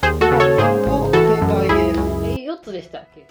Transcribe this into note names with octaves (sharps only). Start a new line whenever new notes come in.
D#2 G#4 C5
F#4 A4
C#3
A4 C#5
G#2 G#4 C5
A1
E3 F#4 A4
F#2
C#2 E4 G#4
C#2